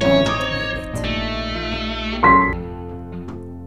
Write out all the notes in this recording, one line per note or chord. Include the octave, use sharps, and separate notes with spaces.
C2 F#2 E3 C#4 C#5
D#4 D6 D#6 G#6
A3
A#2 F#3 C#4 C6 B6